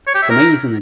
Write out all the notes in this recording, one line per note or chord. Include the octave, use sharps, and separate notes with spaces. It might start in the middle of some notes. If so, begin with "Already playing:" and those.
C#5
G4
E5
A#4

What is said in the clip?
什么意思呢？